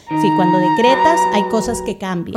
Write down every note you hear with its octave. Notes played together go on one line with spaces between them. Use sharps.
D#3 A#5
F#3 G4 B4